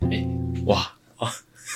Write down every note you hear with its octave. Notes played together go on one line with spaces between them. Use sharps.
F2 B2 F3 C4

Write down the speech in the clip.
哎、欸，哇，